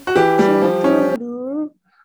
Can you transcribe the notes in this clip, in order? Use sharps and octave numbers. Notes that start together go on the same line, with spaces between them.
F#4
E3 G4
G3
F3
C#4